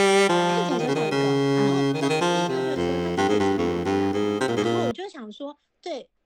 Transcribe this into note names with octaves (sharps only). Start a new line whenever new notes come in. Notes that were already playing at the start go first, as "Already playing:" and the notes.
Already playing: G3
F3
F3
D#3
C#3
D#3
C#3
D#3
C#3
D#3
F3
C3
F2
G2
G#2
G2
F2
G2
G#2
C3
A#2
G#2
A#2